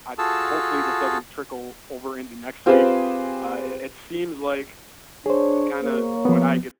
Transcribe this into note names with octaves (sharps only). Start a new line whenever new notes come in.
F4 F#4 G#4 A4 A5 E6
C4 F4 G4 G#4 B4 C5
D4 G#4 C5 C#5
A#3 C#5
F3 B3